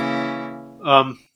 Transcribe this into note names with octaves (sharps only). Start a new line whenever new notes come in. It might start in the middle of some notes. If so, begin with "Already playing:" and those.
Already playing: C#3 E3 A#3 C#4 E4